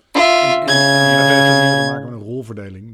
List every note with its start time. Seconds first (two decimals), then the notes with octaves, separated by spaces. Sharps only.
0.14 F4 E5
0.68 C#3 G#6